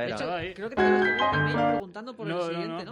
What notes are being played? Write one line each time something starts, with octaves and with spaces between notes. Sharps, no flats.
G#3 F#4 G#6
G6 B6
D#5 G#5 C6 G7
D3 G6
A#3 D4 F5